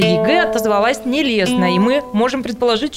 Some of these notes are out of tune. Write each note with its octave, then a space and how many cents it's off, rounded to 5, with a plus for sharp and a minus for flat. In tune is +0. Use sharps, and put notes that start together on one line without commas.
A3 -5
B3 +20